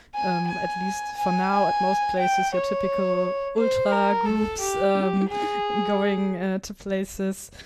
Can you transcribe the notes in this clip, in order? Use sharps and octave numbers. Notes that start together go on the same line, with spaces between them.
G#5
G#5
G#5
G#5
G5
C#5
C5
A#4
A4
G4
G#4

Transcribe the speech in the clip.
um, at least for now at most places your typical ultra groups um, going uh, to places.